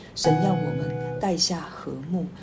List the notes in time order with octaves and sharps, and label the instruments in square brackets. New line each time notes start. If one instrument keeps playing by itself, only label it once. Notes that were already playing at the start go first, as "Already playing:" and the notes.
[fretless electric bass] B2 D#3 [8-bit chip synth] B4 [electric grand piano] F#5 G#5